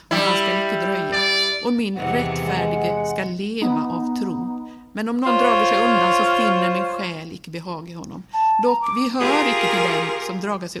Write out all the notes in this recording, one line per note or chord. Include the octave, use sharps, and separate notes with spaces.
G3 E4
D5
E2 C3 D#3 F#5
G#3 F#5
B3 D#4
F4 C5 C#5
A5
A#5
D6
F4 G4 G#4 A#4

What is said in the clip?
och han skall icke dröja. Och min rättfärdige ska leva av tro. Men om någon drager sig undan så finner min själ icke behag i honom. Dock, vi hör icke till dem som drager sig